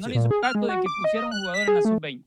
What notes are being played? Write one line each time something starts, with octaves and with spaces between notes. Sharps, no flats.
A#2
G#4
F6
G#3
F#4
D6
D#5
D#5
F#6
B6
G#4
A3